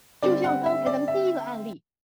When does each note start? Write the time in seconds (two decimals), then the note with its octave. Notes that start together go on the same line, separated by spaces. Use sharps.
0.23 D3 G3 C4 D5
0.44 F#5
0.66 E5
0.86 D5
1.08 E5